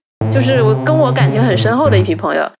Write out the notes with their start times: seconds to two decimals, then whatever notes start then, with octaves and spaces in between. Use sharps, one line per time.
0.21 A2
0.37 A#2
0.54 C3
1.20 C#3
1.36 C3
1.53 A2
1.85 G#2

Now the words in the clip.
就是我跟我感情很深厚的一批朋友。